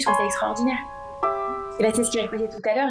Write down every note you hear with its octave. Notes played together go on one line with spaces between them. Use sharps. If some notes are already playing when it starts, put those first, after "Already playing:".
C#5 G#5 B5 C6
G4 E5 D6